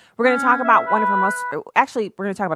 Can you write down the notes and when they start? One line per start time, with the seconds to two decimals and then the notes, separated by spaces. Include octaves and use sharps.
0.23 C#4
0.64 E5
0.87 B4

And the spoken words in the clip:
We're going to talk about one of her most, actually, we're going to talk about